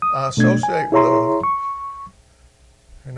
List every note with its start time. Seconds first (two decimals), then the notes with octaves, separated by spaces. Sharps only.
0.02 D#6
0.37 B2 A3 D4 G#6
0.63 G#5
0.92 E4 G#4 C#5 E5 A#5 C6
1.43 C#6